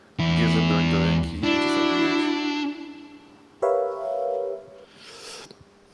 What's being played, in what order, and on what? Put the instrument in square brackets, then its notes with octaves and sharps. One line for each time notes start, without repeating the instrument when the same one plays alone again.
[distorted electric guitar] E2 E4
[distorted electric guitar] D4 [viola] E4 F#4
[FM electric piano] G4 A#4 B4 C#5 E5 F5